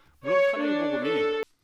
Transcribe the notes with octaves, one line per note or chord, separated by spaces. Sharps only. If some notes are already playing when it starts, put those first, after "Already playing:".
C#5
D4
A4